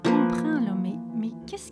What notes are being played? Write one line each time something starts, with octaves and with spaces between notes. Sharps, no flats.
F3 A#3 B4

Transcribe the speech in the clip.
comprend, là, mais, mais qu'est-ce